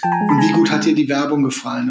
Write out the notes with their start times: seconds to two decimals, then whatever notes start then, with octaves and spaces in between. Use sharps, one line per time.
0.03 F3 G5 A5
0.12 G#5 A#5
0.21 G#3
0.29 A5 B5
0.38 G#3 G#5 A#5
0.56 G#3
0.72 G#3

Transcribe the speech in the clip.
Und wie gut hat dir die Werbung gefallen?